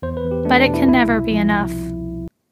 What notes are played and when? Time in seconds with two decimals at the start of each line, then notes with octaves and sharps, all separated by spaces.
0.02 E2 C5
0.17 B4
0.24 E2
0.31 G4
0.45 A3 D4
0.60 D4
0.67 B2
0.74 E4
0.88 C2 E4
1.10 C2
1.31 F3
1.52 C2